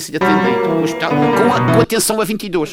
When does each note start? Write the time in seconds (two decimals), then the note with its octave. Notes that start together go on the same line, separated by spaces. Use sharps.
0.21 F#3 G3
0.44 A#3
0.66 E3
1.10 D3 B3
1.22 A#3
1.33 G3
1.44 F#3
1.55 B2
1.68 E3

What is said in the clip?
sido atendido. Com, o hospital, com, a, com atenção a 22.